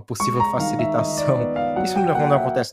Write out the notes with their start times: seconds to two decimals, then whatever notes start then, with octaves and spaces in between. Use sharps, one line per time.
0.20 G#3 C#6
0.40 A#5
0.59 D#3 F5
0.79 E5
0.98 D#3 D#5
1.17 D5
1.37 B3
1.56 F5
1.76 F#3 F#5
1.96 G5
2.15 A#3 F#5
2.35 E5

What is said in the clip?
possível facilitação. Isso não, não acontece